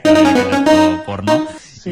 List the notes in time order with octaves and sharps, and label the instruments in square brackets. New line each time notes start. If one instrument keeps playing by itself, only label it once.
[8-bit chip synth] D#4
D#4
C#4
B3
C#4
D#4
D#4